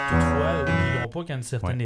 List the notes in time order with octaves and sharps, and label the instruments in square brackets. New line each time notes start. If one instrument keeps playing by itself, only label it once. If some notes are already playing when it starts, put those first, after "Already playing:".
Already playing: [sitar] C#3
[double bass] E2
[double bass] F#2 [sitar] E3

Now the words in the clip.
Toutefois, oublions pas qu'à une certaine Ouais.